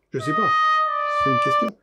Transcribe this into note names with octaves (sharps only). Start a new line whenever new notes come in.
D#5
D5